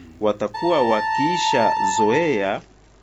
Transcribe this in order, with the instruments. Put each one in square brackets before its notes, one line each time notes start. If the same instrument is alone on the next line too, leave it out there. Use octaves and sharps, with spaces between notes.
[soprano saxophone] A5 [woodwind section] A#5